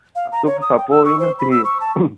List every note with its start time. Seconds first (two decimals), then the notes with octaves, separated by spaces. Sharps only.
0.16 F5
0.32 A#5
0.47 C#5
0.62 D#6
0.77 G5
0.91 E6
1.05 C#6
1.19 C5
1.39 B5
1.51 E6
1.64 C#6
1.81 A5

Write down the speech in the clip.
αυτό που θα πω είναι ότι